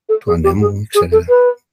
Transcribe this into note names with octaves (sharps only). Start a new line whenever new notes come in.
A4
G#4
G4
G#4
G#4
A4
B4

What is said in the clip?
του ανέμου ή, ξέρετε,